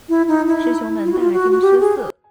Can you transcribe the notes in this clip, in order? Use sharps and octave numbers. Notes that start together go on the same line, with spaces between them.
E4
D#4
E4
F4
F#4
F4
F#4
F#4
G4
G#4